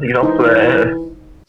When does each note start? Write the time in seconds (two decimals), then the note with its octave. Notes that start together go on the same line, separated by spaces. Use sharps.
0.23 E3 D#4 C5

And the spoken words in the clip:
ikke sant? Så det er,